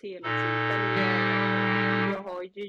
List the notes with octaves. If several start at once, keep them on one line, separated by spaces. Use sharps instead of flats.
A#2 D#4 A4
G3